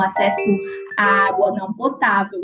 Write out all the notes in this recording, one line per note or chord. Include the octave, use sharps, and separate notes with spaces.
D#5 F5 G5 A#5 F#6 B6
G4 A#4 D7 E7
A6
A4 C5 E6
F#5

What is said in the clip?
acesso à água não potável.